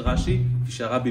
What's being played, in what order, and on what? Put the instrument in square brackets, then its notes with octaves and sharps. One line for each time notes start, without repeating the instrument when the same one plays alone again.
[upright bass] E3
C4
B2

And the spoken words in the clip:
רש"י, כפי שהרבי